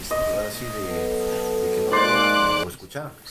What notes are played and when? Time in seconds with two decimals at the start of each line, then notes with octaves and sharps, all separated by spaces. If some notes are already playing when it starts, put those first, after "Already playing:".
0.11 D#5
0.86 F#3 B3 A4
1.92 G#3 A#3 D#4 C5 D5 D6 F#6